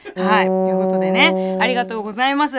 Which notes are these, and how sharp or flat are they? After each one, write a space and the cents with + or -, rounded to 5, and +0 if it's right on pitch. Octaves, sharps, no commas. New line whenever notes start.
F#3 +25